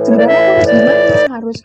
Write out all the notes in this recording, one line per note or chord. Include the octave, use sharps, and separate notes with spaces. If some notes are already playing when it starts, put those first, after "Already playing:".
Already playing: A2 E3
C#5
D5
E5
D5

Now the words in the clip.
sebenarnya aku harus gimana harus